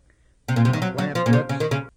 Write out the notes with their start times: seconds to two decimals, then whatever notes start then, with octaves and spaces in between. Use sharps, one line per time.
0.48 C3
0.56 A#2
0.65 C3
0.73 D#3
0.82 F#3
0.98 F#3
1.15 F3
1.26 A#2
1.33 C3
1.49 C#3
1.60 D#3
1.71 C#3